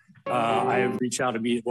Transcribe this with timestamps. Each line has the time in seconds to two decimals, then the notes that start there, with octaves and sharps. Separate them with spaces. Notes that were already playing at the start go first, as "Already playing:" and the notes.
0.26 D3 C#5
0.49 B2 G3 G4 A4 C#5
0.69 C3 G3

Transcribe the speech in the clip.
uh, I reach out immediately.